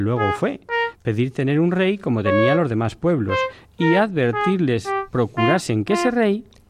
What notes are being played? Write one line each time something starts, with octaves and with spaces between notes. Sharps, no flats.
G#4
A#4
C#5
C5
A#4
G#4
G4
F4
F4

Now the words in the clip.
luego fue, pedir tener un rey como tenían los demás pueblos, y advertirles procurasen que ese rey